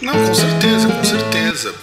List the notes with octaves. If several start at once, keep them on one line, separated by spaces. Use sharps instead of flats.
A2 A3
E3 G#3
A2 A3
G#3 A#3
G#3
A2 A3